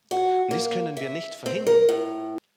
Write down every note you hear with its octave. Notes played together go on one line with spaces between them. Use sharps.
F#4
A#3
E5
C4
A#4
A2